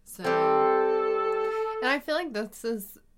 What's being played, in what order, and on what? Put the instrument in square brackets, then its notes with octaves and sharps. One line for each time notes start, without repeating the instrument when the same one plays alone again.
[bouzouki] G3 C4 [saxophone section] A4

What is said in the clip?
So, and I feel like this is